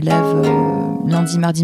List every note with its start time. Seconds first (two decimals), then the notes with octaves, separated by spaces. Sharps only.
0.10 G#3 C#4
0.43 F3 A#3 B3 F4
1.12 E5 F#5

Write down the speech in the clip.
lève lundi, mardi,